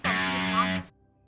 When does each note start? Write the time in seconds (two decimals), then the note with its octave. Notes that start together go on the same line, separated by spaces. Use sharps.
0.05 F#2